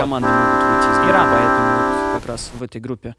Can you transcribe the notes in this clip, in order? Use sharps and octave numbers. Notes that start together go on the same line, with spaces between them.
C4 D4 E4 G4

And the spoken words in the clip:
команды могут выйти из группы, Иран. поэтому вот как раз в этой группе.